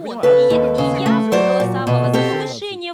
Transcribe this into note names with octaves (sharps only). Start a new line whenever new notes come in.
C#3 A4 B4
D#2
C#3
A3
F#3 C5 D5
A#2
B2
C4 G4 A4